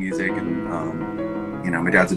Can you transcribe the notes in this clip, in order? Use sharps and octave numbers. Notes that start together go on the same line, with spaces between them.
E3 B4
G#2
E3
G#2
E3
G#2
E3 C#5
G#2
C#3
E2
E5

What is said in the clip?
music, and um, you know, my dad's a